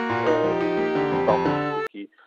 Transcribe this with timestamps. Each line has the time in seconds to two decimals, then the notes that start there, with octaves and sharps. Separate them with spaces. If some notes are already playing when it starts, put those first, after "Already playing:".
Already playing: A#3 F#4
0.10 A#2
0.26 D#4
0.43 F3 G4
0.61 D#4
0.77 A#3
0.95 D3
1.12 F2
1.28 F2
1.45 D3 A4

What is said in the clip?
uh, tal como disse aqui